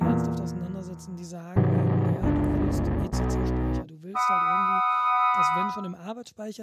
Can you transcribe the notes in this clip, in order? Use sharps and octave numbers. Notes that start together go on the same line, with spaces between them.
E2 A#2
G#2 C3 E3 F#3
G1 C#2 D4
B1
F#5 B5 D#6 E6